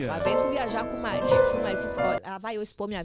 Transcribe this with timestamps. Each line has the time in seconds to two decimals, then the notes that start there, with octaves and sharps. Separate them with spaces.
0.20 D5
0.25 B2 A4 C5
0.69 B3 E4
1.12 B2 D5
1.21 C5
1.31 B4 D5
1.55 B3 E4
1.98 B2 D5 F5